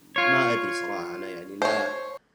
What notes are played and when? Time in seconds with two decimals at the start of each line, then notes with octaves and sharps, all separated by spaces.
0.16 F4 C#5
1.62 C5 C#5